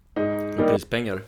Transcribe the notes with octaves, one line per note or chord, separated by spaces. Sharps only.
G#2 D#4
D#3 G3 A#3 D#4